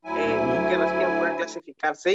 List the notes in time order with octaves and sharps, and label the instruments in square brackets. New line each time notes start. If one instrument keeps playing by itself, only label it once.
[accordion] D2 F#3 E4 G#5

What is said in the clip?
eh, que recién fue a clasificarse